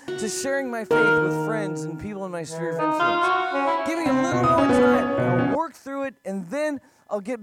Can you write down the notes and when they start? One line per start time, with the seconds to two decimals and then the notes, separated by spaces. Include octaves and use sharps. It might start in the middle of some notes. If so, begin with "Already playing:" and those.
0.08 F#4
0.91 D#3 A#4
2.49 E3
2.79 D#4
2.99 F4
3.23 F#4
3.53 C#4
3.67 E4
4.06 C4
4.31 B2
4.43 D#6
4.58 C#4
4.69 B3
4.93 C#5
5.18 B2
5.39 C#4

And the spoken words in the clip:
to sharing my faith with friends and people in my sphere of influence. Give me a little more time, and I'll work through it, and then I'll get